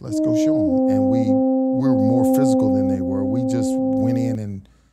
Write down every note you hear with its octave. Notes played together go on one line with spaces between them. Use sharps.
D#4
C4
C4
C4
C4